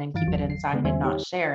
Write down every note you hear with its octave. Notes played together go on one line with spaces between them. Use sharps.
G2 D#3 E3 F5 A6 D7
G1 E2 F#3
C7
C#3 G#3 B3
E2 D#3 G3 C5 E5 G#5
D#4 G4 C#5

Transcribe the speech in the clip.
and keep it inside and not share.